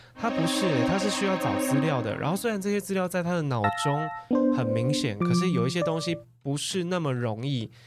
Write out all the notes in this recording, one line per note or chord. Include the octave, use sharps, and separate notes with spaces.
C4 D#4 C#5
F5 A5 E6 A#6
B3 D4 C5
F3 D6
D5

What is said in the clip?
他不是，他是需要找资料的。然后虽然这些资料在他的脑中很明显，可是有一些东西不是那么容易